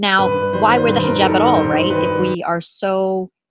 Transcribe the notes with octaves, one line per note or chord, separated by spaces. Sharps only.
G2 B4
D#3 G3 C5
C5
G2 B4
A#4
D#3 G3 A4
A#4
G2 C5
D#3 G3 B4